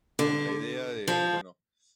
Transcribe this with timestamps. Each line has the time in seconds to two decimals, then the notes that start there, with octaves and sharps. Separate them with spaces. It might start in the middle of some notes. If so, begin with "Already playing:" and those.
0.19 D3
1.08 F3